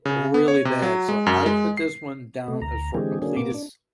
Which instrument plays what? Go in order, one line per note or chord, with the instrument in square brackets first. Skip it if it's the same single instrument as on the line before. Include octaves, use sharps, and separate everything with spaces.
[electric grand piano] C#3
B3
C#5
C3
F#3
G#3
F#2
G#3
C7
[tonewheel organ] C3 A3
D2 A#5
D3 E3 G#3 C4 G4 G#4
D3 F#3 A#3 C#4 D4 G#4
A#2 A#3 B3 D6
D4